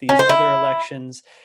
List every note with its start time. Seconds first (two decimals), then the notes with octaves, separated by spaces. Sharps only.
0.09 C#4
0.19 C5
0.29 E4